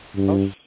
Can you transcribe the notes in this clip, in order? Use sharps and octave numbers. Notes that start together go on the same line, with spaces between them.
G2